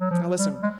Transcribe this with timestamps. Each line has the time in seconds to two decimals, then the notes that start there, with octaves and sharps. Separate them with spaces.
0.01 F#3
0.11 F3
0.39 G3
0.63 G#3